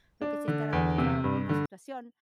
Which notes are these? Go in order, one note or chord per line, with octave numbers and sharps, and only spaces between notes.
D4
D3
E2
C3
G2
D3